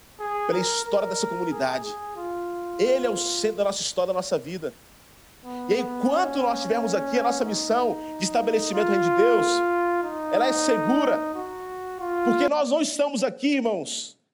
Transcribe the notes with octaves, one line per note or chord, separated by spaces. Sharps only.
G#4
A#4
A#4
G#4
G#4
F4
B3
B3
C#4
D#4
F4
D#4
F#4
F4